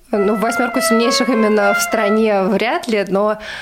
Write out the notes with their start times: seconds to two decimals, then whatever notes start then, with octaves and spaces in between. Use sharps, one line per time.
0.15 E5
0.44 F5
0.73 E5
1.03 C#5
1.31 C5
1.61 F5
1.90 E5